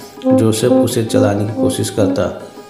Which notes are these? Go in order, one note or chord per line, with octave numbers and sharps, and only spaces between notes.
C4
C4
C4
C4
C#4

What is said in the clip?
जोसेफ उसे चलाने की कोशिश करता।